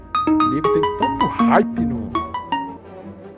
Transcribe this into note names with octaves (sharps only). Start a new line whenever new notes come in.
D#6
D#4
D#6
G#4 C#6
B5
C#4 A#5
B5
A#3 C#6
A#3
E4 C#6
B5
C#4 A#5